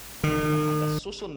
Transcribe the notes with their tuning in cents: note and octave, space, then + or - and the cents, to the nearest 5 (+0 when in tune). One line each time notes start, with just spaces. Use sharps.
D#3 -40